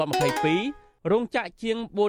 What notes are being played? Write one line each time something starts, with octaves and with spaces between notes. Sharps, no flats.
F#4
B4
D#4
G#4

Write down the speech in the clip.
2022រោងចក្រជាង